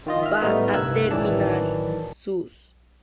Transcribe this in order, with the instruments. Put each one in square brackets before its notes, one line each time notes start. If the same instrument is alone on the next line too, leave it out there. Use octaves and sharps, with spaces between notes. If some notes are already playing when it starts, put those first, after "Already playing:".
[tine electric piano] D#3 F4 D#5
E5 F6
A2 G3 A3 B3 D#4
C2 G2 A#4 E6 F#6 G#6
A1 D#3 E3 F#3 D5 A5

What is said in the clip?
va a terminar sus